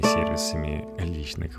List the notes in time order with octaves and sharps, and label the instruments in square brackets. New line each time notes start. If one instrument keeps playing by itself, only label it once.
[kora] A3 D5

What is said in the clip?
сервисами личных